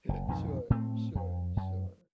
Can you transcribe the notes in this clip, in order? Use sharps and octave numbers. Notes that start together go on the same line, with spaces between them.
F#1
B1 F2 G#2 D#3
A2 A3 C4
F2
F#2